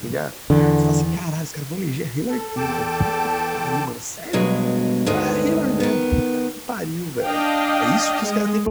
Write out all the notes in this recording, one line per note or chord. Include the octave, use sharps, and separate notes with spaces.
E2 D3
A4
E2 A4 G5 A5 D6
D2 G2 B2 F#3 G#3
D2 G2 D#3 G#3 B3 C#4
D#3 B3
D4 D#5 F5 G5
G#3 D#5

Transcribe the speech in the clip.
ligado? Você fala assim, caralho, os caras vão eleger a Hillary Clinton. Puta que pariu, mano. Sério? Não, é a Hillary mesmo. Puta que pariu, velho. É isso que os caras têm pra